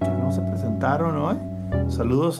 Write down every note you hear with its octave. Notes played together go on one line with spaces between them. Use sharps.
G2 F#3 C#4 E5
E2 B2 G3 C#4 D5